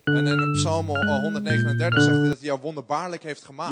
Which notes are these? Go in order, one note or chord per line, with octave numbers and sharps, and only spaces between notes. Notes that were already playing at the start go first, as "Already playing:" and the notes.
D3 F#6
F6
E6
G2
F6
G#3 F#6
A#2 G6
F6
D3 F#6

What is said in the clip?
En, en in Psalm 139 zegt hij dat hij jou wonderbaarlijk heeft gemaakt.